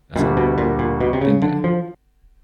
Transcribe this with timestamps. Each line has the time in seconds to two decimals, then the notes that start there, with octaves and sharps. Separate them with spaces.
0.16 D2 A#2 D3 G3
0.37 B2
0.58 A#2
0.79 A#2
1.00 B2
1.13 C3
1.21 C#3
1.42 D3
1.64 F3